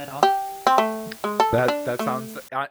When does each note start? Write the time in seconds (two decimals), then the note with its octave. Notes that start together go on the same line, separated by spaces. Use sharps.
0.23 G4
0.67 C4
0.78 A3
1.24 G#3
1.40 A4
1.68 D4
1.99 A3